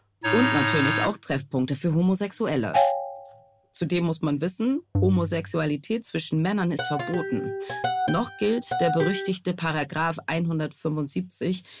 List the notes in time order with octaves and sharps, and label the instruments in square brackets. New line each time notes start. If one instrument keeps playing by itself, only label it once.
[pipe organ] A2 D#4 C#5
[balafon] C#5 F5 G5 G#5
[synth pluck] G2
[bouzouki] F#5
F4
G4
G#5
F#5
G5
F#5
G4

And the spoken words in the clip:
Und natürlich auch Treffpunkte für Homosexuelle. Zudem muss man wissen, Homosexualität zwischen Männern ist verboten. Noch gilt der berüchtigte Paragraph 175,